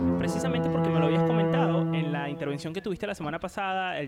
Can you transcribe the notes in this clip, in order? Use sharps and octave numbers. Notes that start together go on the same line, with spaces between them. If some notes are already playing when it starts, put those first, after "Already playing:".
Already playing: F2 C3
E3